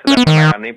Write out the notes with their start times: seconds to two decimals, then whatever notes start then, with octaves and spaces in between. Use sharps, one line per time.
0.07 C#4
0.17 B3
0.27 D#3